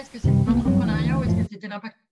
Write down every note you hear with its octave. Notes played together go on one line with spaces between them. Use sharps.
F#2 C3 D#3 G3
C2 G2 A#3 B3
G2 F#3 C4
D2 E3
F#2 A2 F3